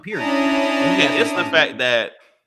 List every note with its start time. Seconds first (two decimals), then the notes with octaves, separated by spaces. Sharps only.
0.17 C#4 D4 E4 A#5 D#6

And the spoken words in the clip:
Period. That he And has it's the fact MVP. that